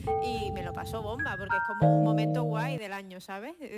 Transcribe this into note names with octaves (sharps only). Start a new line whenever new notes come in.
A4 G5
G#6
A#5 F6 G6
D#3 C5 D5 F5